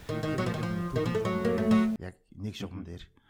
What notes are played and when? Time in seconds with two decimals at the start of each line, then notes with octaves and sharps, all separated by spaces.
0.09 D#3
0.23 D#3
0.38 F#3
0.46 F3
0.54 D#3
0.63 F3
0.96 D#3
1.06 F3
1.15 A3
1.25 F#3
1.45 A#3
1.58 A3
1.71 F#3